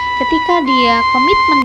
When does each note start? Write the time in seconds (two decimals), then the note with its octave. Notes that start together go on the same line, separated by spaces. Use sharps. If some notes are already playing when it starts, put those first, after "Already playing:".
Already playing: B5
0.67 C6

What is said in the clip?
Ketika dia komitmen